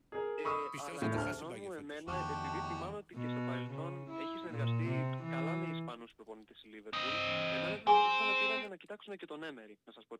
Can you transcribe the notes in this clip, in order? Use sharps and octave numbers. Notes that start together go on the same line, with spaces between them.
G#4 A#4
B5 C#6 D#6 E6
A2
D2 A5 F6
F2 D#3 F#4 G4 A5
B2
C#3
E4
A#2
C3
E3
C4 D#5
C4 G#4 C5 G#5